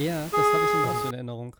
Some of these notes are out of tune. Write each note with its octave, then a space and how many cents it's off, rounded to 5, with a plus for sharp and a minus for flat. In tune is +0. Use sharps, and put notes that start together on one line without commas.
G#4 +5